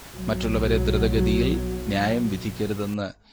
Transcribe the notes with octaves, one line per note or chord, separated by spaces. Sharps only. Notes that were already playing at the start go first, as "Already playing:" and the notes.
B1 F#3